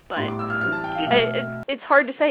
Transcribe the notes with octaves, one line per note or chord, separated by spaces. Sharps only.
A2 G3 B3 C6
D6
E6
F6
E3 G3 C4 F6
A5
G5
F5
B2 A3 C4 E5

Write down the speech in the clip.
But Mhm. I, it, it's hard to say.